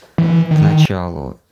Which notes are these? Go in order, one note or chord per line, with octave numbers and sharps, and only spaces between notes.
E3
D#3